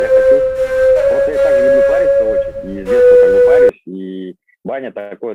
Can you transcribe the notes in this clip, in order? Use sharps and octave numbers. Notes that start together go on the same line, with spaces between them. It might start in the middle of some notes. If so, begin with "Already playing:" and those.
Already playing: C5
C5
D#5
C#5
C#5
B4